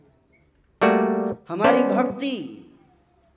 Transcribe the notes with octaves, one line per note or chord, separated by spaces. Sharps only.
G3 A3 A#3 F#4 D5
B3 C#4 C5 D5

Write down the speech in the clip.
हमारी भक्ति।